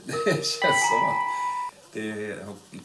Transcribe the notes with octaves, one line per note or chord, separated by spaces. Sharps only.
A#4
G5 B5
G#5 A#5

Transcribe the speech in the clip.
Det känns som att det har-